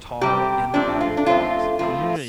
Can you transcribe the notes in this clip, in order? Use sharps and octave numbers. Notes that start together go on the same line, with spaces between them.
C3 G3 C4 G4
F2 F3 A3 C4 D4
F4
D4
F2 F3 A3 C4 F4
G2 F3 A3 C4 F4